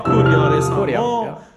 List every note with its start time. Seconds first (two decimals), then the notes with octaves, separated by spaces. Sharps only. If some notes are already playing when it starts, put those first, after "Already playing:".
0.04 E2 C3 F3 E6
0.26 F6
0.46 D#6